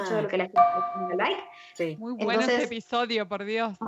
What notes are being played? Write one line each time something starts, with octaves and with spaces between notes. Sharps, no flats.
F5 D6